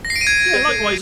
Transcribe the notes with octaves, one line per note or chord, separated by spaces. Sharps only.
A#6
C7
D7
D#7
G#6